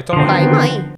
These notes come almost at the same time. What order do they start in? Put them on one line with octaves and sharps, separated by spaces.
F3 D3 C4 D#3 B3